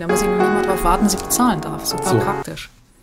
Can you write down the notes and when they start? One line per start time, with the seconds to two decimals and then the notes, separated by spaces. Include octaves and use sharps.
0.09 D#2 G#4
0.39 D#2 F#4
0.69 F#3 G#4
0.99 F#1
1.31 A1
1.61 A1
1.91 C#3 A4
2.06 F#4
2.21 C#3 G#4